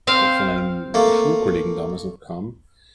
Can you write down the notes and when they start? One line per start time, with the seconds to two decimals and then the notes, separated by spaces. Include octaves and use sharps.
0.07 C4 C5 F5
0.94 A3 A#3